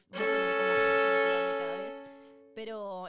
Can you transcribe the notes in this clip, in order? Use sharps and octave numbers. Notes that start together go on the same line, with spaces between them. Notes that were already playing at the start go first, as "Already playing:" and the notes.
C#4 A4